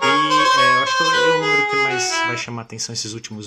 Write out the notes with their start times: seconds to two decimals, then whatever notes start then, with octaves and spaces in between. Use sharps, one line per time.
0.02 G#4 A#4 C#5
0.30 C5
0.38 C#5
0.44 C5
0.57 C#5
0.86 C5
1.04 C5
1.13 B4
1.41 G#4
1.68 G#4
1.90 F#4
2.10 E4